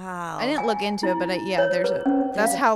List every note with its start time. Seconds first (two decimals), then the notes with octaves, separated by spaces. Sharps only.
0.58 G#5
1.03 E4
1.58 C#5
1.84 B4
2.06 C#4
2.45 F5